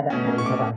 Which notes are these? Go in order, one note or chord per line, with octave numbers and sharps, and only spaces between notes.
B2 A3 C#4
C#6
D6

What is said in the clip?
بأس أن تضع